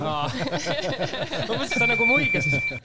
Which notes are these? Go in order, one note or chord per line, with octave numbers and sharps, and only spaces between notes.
D7